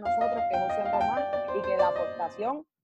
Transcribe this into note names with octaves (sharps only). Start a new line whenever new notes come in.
F5
D#5
F5
G5
D#5
F5
A5
G5
D5
D5
C5
C5
D5
D#5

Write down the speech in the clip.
nosotros, que es Josué Román, y que la aportación